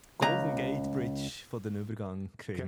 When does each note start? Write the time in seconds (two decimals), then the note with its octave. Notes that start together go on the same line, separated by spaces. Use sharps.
0.22 C#2 A#5